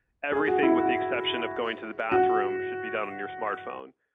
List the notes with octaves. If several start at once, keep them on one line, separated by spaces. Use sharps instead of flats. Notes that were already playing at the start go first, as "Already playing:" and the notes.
G#4
F#4
E4
F#4
F#4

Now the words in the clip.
everything with the exception of going to the bathroom should be done on your smartphone.